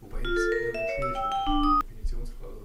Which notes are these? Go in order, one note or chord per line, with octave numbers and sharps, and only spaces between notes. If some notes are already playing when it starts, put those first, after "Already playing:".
F4
A4
A#4
E5
C#5
E6
G5
G5
D4
D#6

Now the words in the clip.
Wobei es dann auch schwierig wird, wahrscheinlich eine Definitionsfrage.